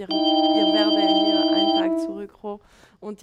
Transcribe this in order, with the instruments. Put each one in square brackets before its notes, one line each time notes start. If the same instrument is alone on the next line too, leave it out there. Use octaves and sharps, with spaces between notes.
[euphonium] D#4 [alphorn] E4 [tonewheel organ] G5